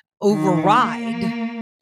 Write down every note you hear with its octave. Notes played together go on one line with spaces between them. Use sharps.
D#3
A#3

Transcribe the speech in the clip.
override